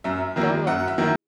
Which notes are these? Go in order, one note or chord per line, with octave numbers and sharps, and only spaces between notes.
F#2 E5
D#3 F#3 A#3 E4
F#2 F#5
E5
D#3 F#3 A#3 E4